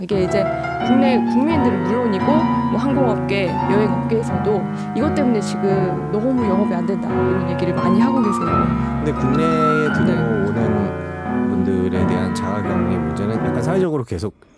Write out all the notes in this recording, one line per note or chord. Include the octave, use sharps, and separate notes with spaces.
D2 C3 E3
E5
F5
F5
A#2 G3 A#3 F#5
G#5
A5
G2 D3 F#3 B3 A#5
E2 C#3 F3 A#3 B5
A#5
B5
E2 C#3 F#3
A5
E2 C#3 F3 A#3 A#5
G#2 D#3 G3
G#2 D#3 F#3
D2 D3 F3
G#2 F3 A#3 B5
F#2 C#3 F#3 B3
A#2 F3 A#3 C6
A#5
D#6
D6
E6
C#2 C3 F3 A#3 D#6
B2 G#3 B3 D#6
E6
E6
F6
D#2 D#3 G#3 F#6
F2 D3 F#3
B2 G#3 B3
G2 D3 G3 A#3
C2 C3 F3 A#3 D#6
F#2 D#3 F#3 B3